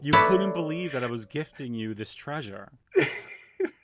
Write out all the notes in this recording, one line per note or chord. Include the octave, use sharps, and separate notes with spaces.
A4 B4 C#5 D5 E5 B5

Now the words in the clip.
You couldn't believe that I was gifting you this treasure.